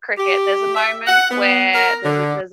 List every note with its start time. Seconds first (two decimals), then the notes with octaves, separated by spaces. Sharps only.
0.18 G4
0.75 E5
1.07 F#5
1.30 B3
1.75 A#4
2.04 D3